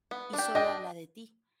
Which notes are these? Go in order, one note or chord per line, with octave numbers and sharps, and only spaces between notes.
B3
D4 G4
D4 D#5 G5